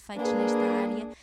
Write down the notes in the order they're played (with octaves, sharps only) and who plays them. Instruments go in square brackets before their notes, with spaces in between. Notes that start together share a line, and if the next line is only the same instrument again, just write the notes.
[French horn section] A#3 [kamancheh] D4 G#4 [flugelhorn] B4